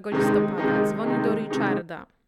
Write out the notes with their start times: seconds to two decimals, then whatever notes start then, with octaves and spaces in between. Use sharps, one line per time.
0.12 C3 D#3 G#3 D#4
0.58 C3 D#3 G#3 D#4
1.04 C3 D#3 G#3 D#4
1.50 C3 D#3 G#3 D#4